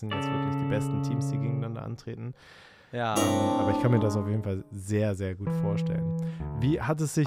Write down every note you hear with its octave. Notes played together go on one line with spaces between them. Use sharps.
C#3 A4 D5
A2 C4 D4 A#4 C#6
G#3
E3
D2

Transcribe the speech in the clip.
sind jetzt wirklich die besten Teams, die gegeneinander antreten. Ja. Ähm, aber ich kann mir das auf jeden Fall sehr, sehr gut vorstellen. Wie hat es sich.